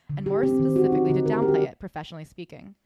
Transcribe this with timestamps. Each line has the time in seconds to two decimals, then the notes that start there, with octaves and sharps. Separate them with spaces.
0.10 D3
0.26 G4
0.43 C4
0.60 D#3
0.76 F#4
0.92 D#4
1.09 D3
1.26 A#4
1.42 G4